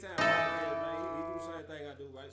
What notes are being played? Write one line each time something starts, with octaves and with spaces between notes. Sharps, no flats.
E3 D#4 A4